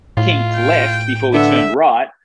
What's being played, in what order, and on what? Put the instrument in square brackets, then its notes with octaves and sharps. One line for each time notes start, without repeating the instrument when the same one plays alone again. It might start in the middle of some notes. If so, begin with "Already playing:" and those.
[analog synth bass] A2 [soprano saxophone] F4
[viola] G5
[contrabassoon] D3 [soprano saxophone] B3 [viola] E5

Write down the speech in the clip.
kinked left before we turned right